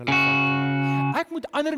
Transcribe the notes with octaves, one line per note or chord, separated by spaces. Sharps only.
C#3 F#4